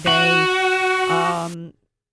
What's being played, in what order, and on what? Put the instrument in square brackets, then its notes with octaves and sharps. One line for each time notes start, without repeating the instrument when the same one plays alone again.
[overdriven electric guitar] F#4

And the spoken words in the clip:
day. Um,